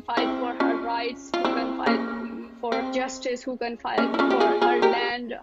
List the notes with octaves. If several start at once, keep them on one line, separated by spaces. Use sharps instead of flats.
C4 E4
C#4 F4
F4
C4 E4
A#3 C#4
C4
A#3 C#4
E4
C#4 F4
G4
F4 G#4
F4 G#4
G4 A#4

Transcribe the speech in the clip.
fight for her rights, who can fight mm, for justice, who can fight for her land,